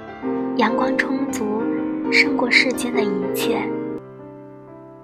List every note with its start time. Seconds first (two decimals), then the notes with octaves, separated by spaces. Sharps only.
0.22 C3 A#4
0.68 D#3 A#3 C5
1.13 C3
1.59 D#3 A#3
2.04 C3 A#4
2.49 D#3 A#3
2.94 C3 G#4
3.24 A#4
3.40 D#3 A#3
3.55 A#4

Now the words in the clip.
阳光充足，胜过世间的一切。